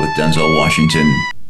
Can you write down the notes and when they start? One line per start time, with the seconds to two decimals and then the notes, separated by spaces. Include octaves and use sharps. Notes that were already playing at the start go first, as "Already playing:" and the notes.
Already playing: A5
0.38 C#6
0.91 B5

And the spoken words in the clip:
with Denzel Washington